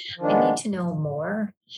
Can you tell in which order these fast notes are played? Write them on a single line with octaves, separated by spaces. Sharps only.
F3 D#3 D4 G#3 B3